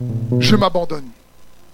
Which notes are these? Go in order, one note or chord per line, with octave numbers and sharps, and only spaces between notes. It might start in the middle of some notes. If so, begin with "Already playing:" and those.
Already playing: B2
A2
B2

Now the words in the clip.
je m'abandonne.